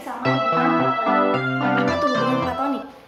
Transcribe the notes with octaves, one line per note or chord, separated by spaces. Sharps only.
C3 E5
E3 B3
C3
G3 B3 D4
C3 F5
G3 B3 D4
F2 D5
D5
C3 E3 C5
F2 E5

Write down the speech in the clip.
sama hubungan platonik. Apa tuh hubungan platonik?